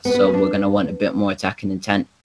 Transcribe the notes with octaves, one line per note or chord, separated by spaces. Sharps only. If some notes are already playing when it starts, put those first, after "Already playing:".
B3
B4
C#4
D4